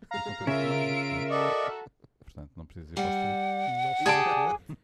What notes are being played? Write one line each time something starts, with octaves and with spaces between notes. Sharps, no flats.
F5 A#5
C#3 F4 A#4 E5 D7
F#4 A4 D5 D#5 C#6
G3 F#5
G4 G#4 D5 A5 D6